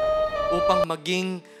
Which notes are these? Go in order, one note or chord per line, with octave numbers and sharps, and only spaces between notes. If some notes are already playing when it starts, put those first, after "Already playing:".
Already playing: D#5
D5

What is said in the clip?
upang maging,